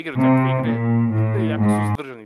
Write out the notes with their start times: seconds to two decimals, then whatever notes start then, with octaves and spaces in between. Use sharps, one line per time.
0.16 C3
0.64 A#2
1.11 A2
1.58 G#2